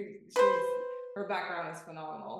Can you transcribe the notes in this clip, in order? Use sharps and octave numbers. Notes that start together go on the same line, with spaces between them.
B4 C5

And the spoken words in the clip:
she's, her background is phenomenal.